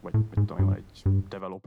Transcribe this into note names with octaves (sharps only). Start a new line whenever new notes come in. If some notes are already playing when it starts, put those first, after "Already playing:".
A2
G#2
G2
G2